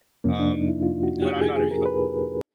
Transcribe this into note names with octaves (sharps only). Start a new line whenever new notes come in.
F2 C3 F3 A#3 C#4
D4
D#4
E4
F4
F#4
G4
G#4
G#4
A#4
B4